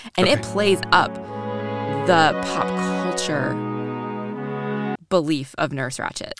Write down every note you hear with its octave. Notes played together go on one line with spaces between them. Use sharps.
A2 F#3 C#4
A2 G#3 C#4 G#4 B4
F#3 C#4 F#4 B4 D#5
B2 G#3 D#4
C#3 G#3 B3 F#4